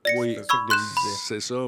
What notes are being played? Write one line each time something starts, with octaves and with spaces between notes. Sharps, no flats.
D5 A#6 C#7
B5 C#6 E6 G#6
C6 F#6 G6 E7
B5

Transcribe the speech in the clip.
Oui, C'est ça que Denis disait. c'est ça.